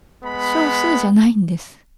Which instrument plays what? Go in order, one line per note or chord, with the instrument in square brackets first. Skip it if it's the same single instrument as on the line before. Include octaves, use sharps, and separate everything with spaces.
[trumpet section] G#3 B3 B5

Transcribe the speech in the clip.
少数じゃないんです。